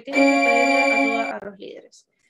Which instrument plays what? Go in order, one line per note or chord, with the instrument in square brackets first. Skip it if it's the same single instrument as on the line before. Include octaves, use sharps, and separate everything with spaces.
[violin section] C#4 F5 D7